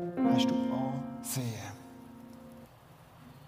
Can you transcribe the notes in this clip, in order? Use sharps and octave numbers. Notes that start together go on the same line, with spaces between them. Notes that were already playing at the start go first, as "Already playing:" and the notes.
Already playing: F3
C4
A#3